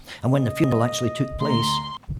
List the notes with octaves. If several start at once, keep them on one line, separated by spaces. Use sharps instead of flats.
D#5
D2 A#5 C6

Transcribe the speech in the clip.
And when the funeral actually took place,